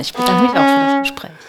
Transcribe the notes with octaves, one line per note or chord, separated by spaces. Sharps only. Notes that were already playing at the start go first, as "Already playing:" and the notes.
B3
C#4